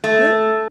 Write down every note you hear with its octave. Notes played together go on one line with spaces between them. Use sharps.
A3